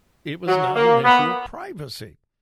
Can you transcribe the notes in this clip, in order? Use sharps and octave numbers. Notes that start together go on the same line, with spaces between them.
F#3
A#3
B3